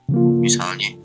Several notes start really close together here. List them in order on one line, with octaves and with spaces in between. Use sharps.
C#3 F3 A#3 F4